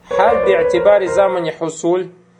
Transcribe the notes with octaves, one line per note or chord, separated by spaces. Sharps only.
B4 C#5
C5 D5
B4 C#5
B4 C#5
A#4 C5
A#4 C5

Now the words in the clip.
халь би'атибари замани хусуль,